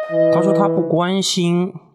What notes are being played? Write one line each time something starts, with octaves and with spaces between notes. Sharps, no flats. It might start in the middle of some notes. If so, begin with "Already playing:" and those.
Already playing: D#5
E3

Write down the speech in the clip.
他说他不关心